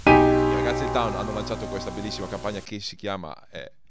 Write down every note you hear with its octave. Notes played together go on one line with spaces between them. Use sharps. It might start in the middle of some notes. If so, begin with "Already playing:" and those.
B1 D#4 G4 G#5 B6 D#7